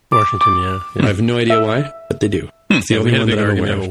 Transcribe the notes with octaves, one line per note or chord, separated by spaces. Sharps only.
D6
D6
E5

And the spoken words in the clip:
Washington, yeah. I have no idea why, but they do. It's the Yeah, we only one that I'm argument aware of.